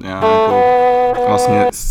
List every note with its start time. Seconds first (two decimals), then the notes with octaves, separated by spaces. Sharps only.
0.22 A3
0.54 B3
1.16 B3